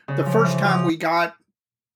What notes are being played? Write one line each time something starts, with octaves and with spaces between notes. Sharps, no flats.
C#3
F3
E3
F3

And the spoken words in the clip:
the first time we got